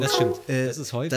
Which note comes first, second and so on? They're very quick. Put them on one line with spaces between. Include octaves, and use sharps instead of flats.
G#4 B4 F#4 F4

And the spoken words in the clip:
Das stimmt. Äh, Das ist häufiger.